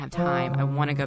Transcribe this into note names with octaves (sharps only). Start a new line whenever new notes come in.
F3
C#3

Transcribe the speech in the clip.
have time. I want to go